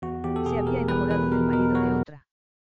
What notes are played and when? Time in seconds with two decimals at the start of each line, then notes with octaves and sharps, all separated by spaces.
0.02 E2 F#4
0.24 E2 G4
0.36 A4
0.46 B2 G#4
0.67 E2 A#4
0.88 E2 B4
1.10 E2 B4
1.31 B2 A#4
1.53 B2 A#4
1.75 F#3 F#4